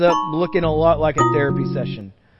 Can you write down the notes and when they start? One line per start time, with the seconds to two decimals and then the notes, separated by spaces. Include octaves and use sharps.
0.08 D#4 B5 C#6
0.63 A1
1.18 B2 E4 F4 D#6
1.49 C#3 F#3